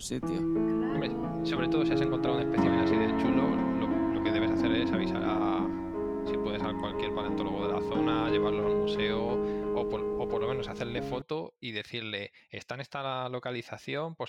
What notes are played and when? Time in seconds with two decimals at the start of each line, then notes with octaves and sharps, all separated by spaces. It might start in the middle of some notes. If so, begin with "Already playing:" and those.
0.23 E3
0.55 A3
0.89 C#3
1.23 E3
1.56 E3
1.90 C#3
2.23 C#3
2.57 F#2
2.90 A3
3.24 C4
3.58 C4
3.91 E4
4.25 E4
4.59 C4
4.93 F#3
5.26 E4
5.59 F#2
5.94 G#3
6.26 G#3
6.60 F#2
6.93 G#3
7.28 D#3
7.62 G#3
7.95 D#3
8.28 G#3
8.62 G#3
8.95 G#3
9.29 G#3
9.63 G#3
9.97 G#3
10.30 G#3
10.63 G#3
10.96 C#3